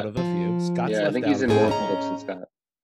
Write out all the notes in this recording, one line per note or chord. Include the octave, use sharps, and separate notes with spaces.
F3
D#4
A2 C4 G#4 C#5 G5
C#4 D#5 E5 A#5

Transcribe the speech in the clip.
out of a few. Scott's yeah, I think out he's in more couple. books than Scott.